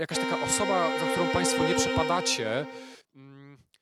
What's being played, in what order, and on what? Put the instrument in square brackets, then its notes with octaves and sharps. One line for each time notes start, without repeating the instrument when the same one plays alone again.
[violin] C4 A#4